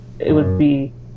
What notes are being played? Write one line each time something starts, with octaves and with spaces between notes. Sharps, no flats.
F#2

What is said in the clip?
it would be